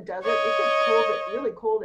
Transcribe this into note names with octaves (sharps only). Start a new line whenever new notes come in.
C#5 D#5